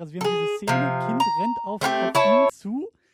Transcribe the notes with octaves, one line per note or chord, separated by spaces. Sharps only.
G#4 A4
C3 F3
A#5
A3 C4 F4 G4
E4 C#5 A5